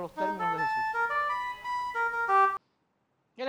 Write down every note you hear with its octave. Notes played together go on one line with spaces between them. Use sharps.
D#4
A4
A5
A#4
D5
B5
B5
A#4
A#4
G4